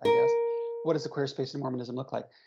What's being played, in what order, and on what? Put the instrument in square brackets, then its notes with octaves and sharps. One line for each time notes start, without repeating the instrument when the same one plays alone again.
[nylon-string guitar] A#4